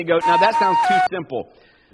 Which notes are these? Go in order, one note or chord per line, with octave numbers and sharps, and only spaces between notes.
A#5
A#5
F#5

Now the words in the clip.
and go, now that sounds too simple.